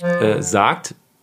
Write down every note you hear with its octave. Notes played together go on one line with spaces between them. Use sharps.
F3
D3